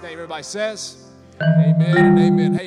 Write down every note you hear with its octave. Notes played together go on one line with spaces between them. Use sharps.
D#3 E3
G3 F4